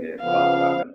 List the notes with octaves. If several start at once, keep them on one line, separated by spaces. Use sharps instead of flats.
C#3 F3 B3 F5